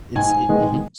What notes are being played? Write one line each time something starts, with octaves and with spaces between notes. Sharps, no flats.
G#2 G#5
D#3 G#3 B3